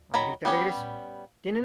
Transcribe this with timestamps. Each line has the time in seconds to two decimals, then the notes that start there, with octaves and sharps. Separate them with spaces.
0.14 D#3 F#3 A#5 B5
0.45 G3 B3 C#4 G4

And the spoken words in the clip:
ahorita regreso. ¿Tienen